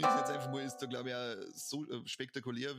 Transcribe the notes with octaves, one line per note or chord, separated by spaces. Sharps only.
B3 C4 F#4 D5